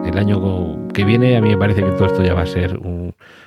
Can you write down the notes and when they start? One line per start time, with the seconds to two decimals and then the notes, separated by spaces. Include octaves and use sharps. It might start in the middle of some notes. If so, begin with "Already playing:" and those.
Already playing: F#3 A#3 C#4 D#4 F#4
0.22 F#3 A#3 F#4
1.01 C#3 F#3 C#4 F#4
1.42 A#4
1.82 C#3 F#3 C#4 C#5
2.01 A#4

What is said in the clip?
El año que viene a mí me parece que todo esto ya va a ser un